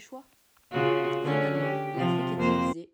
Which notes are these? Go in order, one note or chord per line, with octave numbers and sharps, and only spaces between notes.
C#3 F4 F#4
D3 C#4
G4
C3 F3
F2 A#3 C5